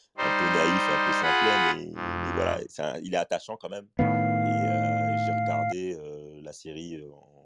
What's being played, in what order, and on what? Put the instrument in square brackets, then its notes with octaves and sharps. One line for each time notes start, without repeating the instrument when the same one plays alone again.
[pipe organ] G3 D#4 C5
F4 G#4 F#5 B5
F2
[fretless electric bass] A2 D#3 B3 [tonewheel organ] F5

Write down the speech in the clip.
un peu naïf, un peu simplet, mais, mais voilà, il est attachant quand même. Et j'ai regardé la série